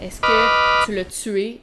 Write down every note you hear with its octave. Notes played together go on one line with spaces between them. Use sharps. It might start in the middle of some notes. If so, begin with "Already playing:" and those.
B4 D#5 B5 D6 F6